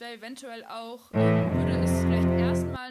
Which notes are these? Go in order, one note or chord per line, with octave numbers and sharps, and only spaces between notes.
A2 E3
G1 F2 C3
F3